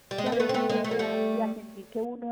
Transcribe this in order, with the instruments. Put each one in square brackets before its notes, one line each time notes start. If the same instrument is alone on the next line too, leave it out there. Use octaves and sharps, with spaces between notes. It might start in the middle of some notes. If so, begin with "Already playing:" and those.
[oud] G3
G#3
A3
A#3
A3 B3
C4
A3 B3
G#3 A#3
A3
A#3
G3 A3